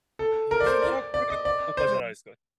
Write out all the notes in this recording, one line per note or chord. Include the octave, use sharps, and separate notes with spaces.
A4
A#4
D5
C5
D5
D5
D#5
D5
C5